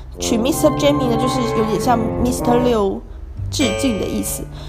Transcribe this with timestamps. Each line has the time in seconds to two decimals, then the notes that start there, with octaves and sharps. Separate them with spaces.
0.17 F2
0.53 D2 C3 G5 C6
0.98 D#3 A3 C#4
1.82 F2 A2
2.38 C2 B2 D#3 C#5 D5
3.60 A2 G5